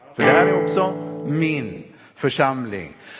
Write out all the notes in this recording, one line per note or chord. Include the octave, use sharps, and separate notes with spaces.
A2 D3 E3 G4